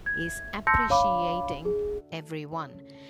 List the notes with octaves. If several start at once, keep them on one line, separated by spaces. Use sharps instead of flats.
G#6
A5 C6 E6 G6 A#6 C#7
C#5 F5 B5 D6
G#4